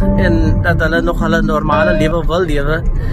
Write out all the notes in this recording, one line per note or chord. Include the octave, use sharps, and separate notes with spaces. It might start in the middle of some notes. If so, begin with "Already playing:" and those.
Already playing: G3 D4
G#1
F#2
E3
C4
G#3
C#4
G2 D#4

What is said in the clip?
en dat hulle nog hulle normale lewe wil lewe